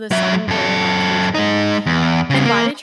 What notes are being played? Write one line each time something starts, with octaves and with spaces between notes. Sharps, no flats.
F#3 E5
F#2 A4
G#3 D#4
E2
C#3 G3
A#3